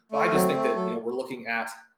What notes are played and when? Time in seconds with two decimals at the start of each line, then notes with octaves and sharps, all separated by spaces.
0.12 A3
0.34 F#3 C4
0.55 A3
0.76 F#3 A4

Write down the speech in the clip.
But I just think that you know we're looking at